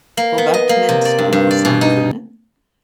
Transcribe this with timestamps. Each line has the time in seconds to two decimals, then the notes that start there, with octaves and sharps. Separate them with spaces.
0.17 A#3
0.38 B3
0.54 D#5
0.69 A#3
0.89 C3
1.05 D5
1.18 G2
1.33 G2
1.51 D5
1.65 B2
1.81 D#4